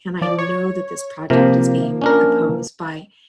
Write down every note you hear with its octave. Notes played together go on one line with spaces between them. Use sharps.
F3 D5
C#5
C3 F3 A#3
C#4 D4 A#4